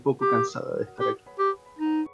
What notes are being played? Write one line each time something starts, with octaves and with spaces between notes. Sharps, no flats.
G4
G4
G4
D#4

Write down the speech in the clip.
poco cansada de estar aquí.